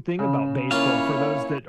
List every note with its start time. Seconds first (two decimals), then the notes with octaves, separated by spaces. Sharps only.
0.19 C#3
0.71 A#3 C#4 E4 F4 C#5 F5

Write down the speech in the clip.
thing about baseball for those that